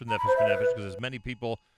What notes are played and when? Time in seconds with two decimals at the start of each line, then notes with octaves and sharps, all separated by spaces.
0.08 A#5
0.18 B5
0.27 C5
0.37 E5
0.46 B4